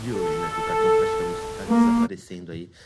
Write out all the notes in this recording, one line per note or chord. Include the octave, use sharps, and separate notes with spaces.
A4
A#3